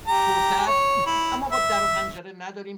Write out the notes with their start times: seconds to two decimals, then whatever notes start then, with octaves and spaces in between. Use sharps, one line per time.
0.07 G4 A#5
0.67 C#5
1.06 E4
1.52 E5